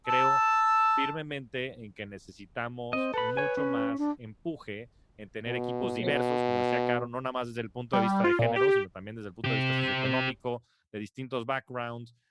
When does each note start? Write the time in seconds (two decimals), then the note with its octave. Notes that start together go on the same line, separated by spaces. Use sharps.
0.07 A5 E6
2.93 C4 D#5
3.14 A4 B4 B5
3.37 C#5 G#5
3.57 C#4
3.98 D4
5.47 B2
6.04 B2
7.93 G3
8.24 F4
8.39 A#2
8.56 G4
9.44 C4 G4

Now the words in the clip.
creo firmemente en que necesitamos mucho más empuje en tener equipos diversos, como decía Caro, no nada más desde el punto de vista de género, sino también desde el punto de vista socioeconómico, de distintos backgrounds,